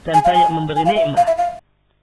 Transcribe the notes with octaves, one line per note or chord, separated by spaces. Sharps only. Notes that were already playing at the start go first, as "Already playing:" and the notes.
G#5
F5
G#5
G#5
F5
E5
F5
E5
F5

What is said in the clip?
dan banyak memberi nikmat.